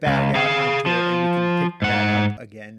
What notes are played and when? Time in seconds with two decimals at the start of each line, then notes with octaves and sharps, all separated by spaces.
0.07 C#2
0.35 G#4 F5
0.86 F3
1.82 G#2 F#5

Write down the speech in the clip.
back out on tour and we can pick that up again.